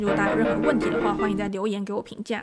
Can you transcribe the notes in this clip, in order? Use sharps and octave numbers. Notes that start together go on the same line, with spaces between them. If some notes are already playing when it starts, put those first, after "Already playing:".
D#3 A#3 D#4 A#4 D5
C5 D#5
A#4 D5
G4 A#4
F4 A4
A#4
F4 A4
G4